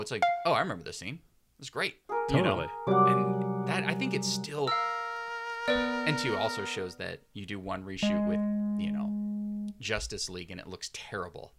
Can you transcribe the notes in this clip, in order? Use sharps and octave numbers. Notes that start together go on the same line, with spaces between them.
F5
G#4 A#4
C3 F#3 G3 F#5 D6
A#4 F5 E6
B3 B4 D5 D7
G#3 D#5